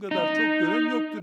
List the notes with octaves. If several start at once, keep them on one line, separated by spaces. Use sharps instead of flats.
D#4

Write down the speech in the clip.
kadar çok gören yoktur